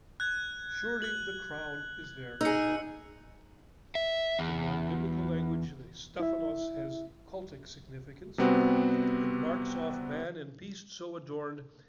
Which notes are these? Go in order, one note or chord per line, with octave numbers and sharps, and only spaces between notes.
F#6 G#6
F#6 F#7
D#4 G#4 E6 C#7
E5
E2
E4 E5
C3 G3 B3 C4 F#4